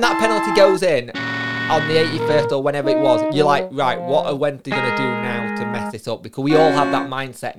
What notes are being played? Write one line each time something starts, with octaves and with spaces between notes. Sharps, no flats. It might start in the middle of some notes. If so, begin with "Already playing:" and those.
E4 G#5 A5 C6 E6
A#2 C#4 F#4
A#4
D#4
F#3
F3
G#3 G#4 A#4
F3 F#3 C#4 F#4